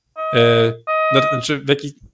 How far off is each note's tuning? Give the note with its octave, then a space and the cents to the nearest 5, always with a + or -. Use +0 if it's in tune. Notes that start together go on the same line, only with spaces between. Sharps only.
D#5 +30
D#5 +20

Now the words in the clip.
Yy, znaczy w, jaki,